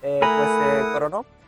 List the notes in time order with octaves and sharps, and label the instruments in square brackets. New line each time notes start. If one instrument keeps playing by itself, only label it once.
[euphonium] A3 [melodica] E4 F#5 D#6 [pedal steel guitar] A#4 G#5 A#5 [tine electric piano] B5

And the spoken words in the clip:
pues coronó